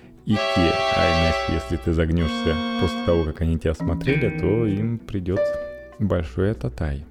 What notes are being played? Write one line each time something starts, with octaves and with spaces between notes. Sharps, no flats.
G4 C#5 E5
A#3 C5 C#6
E3 C#4
E2 D#3
D5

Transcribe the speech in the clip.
идти. А иначе, если ты загнешься после того, как они тебя осмотрели, то им придет большой татай.